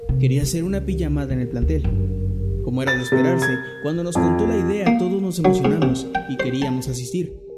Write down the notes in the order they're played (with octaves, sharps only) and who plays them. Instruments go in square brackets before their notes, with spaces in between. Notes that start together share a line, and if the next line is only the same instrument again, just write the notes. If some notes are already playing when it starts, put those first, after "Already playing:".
[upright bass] C3
G#3
C#2
D3 E4
D2
G1 F#2
[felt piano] A6
C3
G#6
F2
[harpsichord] A#3
F#3
G#2
C3
G5
C5
A5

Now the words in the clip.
Quería hacer una pijamada en el plantel. Como era de esperarse, cuando nos contó la idea todos nos emocionamos y queríamos asistir.